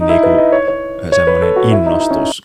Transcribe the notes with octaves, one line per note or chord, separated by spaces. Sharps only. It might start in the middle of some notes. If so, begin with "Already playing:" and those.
Already playing: D#4
E4
B4
D#5
C#5
C#5
C#5
B4
A4
F#4
E4
D#4
D#4
C#4